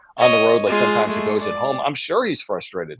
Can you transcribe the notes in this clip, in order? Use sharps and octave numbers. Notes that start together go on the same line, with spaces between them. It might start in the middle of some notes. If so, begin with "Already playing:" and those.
C#5 D#5
G#3 F4
G#3 A3
D5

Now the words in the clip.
on the road like sometimes it goes at home, I'm sure he's frustrated.